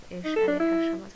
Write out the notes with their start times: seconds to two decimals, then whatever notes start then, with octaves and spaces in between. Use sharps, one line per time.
0.24 D#4
0.36 A4
0.48 D4
0.60 E4